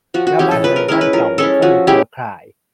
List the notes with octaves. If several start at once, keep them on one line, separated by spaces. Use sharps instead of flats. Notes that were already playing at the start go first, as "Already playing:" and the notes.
F3 F#4
F#4
G#3 C#4 E4 G4
A4
F3 B4
A#4
G#3 C#4 E4 A#4
B4
F3 A#4
G#3 C#4 E4 A4
F3 F#4
G#3 C#4 E4 G4